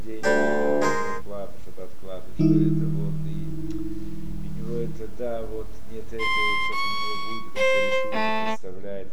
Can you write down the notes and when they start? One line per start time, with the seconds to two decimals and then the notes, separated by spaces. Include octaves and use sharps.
0.23 D2 G3 D4 G4
0.82 G#3 A#4 C5
2.39 D#3 G3 D#4 E4
6.19 C6
6.73 C#6
7.56 C5
8.12 A3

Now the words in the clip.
деньги, там каждую зарплату что-то откладывает, что это вот, и у него это, да, вот нет этого, и вот сейчас он у него будет, он себе рисует и представляет,